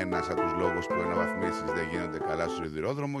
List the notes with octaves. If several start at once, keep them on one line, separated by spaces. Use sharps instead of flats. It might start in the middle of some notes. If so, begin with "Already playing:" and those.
Already playing: D#4
F#4 A4
E4 A4
G4 B4
A3 C5
A4
A3 B4
E4 A4
G4 B4
D#4 A4
F#4 G4
C4 A4